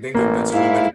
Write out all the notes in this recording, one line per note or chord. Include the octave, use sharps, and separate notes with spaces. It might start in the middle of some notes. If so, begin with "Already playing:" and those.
A1 A#3
G#2 E4 F5